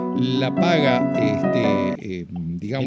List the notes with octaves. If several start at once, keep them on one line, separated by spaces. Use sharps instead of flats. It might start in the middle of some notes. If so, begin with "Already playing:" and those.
Already playing: F#3 B3 E5
C#3
C#3
F#3 E5
B3
E5
C#3
E5
C#3
F#3 D#5
B3 D5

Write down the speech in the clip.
la paga, este, eh, digamos...